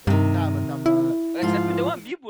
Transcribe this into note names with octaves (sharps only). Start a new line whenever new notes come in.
G2 C3 D#3
E4
G#2 F3 F4